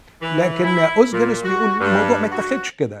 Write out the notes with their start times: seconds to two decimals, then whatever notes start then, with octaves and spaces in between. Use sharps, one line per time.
0.22 E3
0.64 E4
1.13 A#2
1.43 F#4
1.80 G2
2.32 F#4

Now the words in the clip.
لكن اوزجنس بيقول الموضوع ما يتاخدش كده.